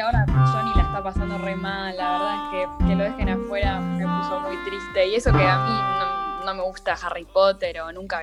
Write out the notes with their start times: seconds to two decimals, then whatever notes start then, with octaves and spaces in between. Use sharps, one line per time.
0.13 C3
0.28 D3
0.34 C3 G4
0.75 D3
1.16 F3 F4
1.98 D4
2.80 F3 C4
3.21 G3 A#3
3.63 F3 C4
4.04 D4
4.44 F4
5.27 C3 G4
5.34 D3
5.42 C3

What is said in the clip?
ahora Johnny la está pasando re mal, la verdad es que que lo dejen afuera me puso muy triste. Y eso que a mí no, me gusta Harry Potter o nunca